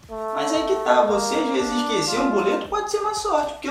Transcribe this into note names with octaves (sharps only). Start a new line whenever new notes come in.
A3
A#3
D4
F4